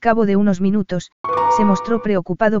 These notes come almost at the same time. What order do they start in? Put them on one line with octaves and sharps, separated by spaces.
C#6 B4 D6 A#5